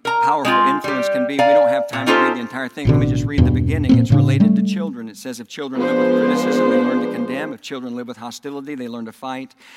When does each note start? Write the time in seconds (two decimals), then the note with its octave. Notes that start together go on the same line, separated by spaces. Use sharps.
0.05 A#4 A#5
0.45 G#3 C4 F4
0.84 G3 G4
1.39 D5 F5 G#5 A#5
1.93 A#2
2.06 C#4 D#4 F4 G4 A4 C5
2.85 A1 B2 D3
3.38 E2 G2 B2
3.89 A#2 A#3 C4
4.10 A2 C#3 D4
4.40 G3 A3
5.73 F3 G#3 B3 D4 C5